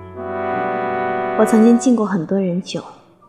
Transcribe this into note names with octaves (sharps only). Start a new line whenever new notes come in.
G3 B3 F#4 E5